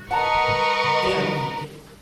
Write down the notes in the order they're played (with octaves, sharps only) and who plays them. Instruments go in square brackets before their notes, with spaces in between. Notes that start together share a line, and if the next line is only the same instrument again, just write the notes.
[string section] A#4 B4 [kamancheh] D#5 C#6 [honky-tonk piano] F#5 A5 A#5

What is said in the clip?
Det er logikken,